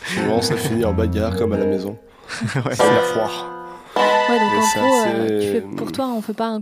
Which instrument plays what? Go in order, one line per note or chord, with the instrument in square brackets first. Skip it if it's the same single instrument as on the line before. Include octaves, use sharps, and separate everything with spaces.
[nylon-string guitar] C4 F#4 A4
F#2 A2 B3
F2
F#2 A#3
G#3 C4 A#4
[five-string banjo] F3 B3 D5
[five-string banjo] G#3 B3 [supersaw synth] A5 B5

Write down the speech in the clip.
Souvent, ça finit en bagarre comme à la maison. Ouais, c'est ça- nerf froid. Ouais, donc Et en gros, euh, assez- tu fais, pour toi, on fait pas un